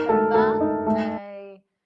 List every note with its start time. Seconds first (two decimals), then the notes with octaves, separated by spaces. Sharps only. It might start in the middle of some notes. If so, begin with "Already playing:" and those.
Already playing: D#4 A#4
0.09 A3 A4
0.34 A3 A4
0.60 D#4
0.86 A3